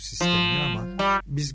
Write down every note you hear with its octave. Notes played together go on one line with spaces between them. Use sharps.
F3
G3